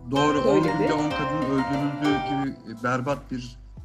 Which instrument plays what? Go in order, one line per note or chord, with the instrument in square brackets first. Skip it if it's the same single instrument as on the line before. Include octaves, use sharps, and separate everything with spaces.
[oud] C4 [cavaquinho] C5
[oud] D4 [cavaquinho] F5 A#5
[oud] D#4
D4
[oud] C4 [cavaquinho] C5
[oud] D#4
[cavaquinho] F5 A#5
[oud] D4
[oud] D#4 [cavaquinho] G4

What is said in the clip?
Doğru 10 söyledi. günde 10 kadın öldürüldüğü gibi berbat bir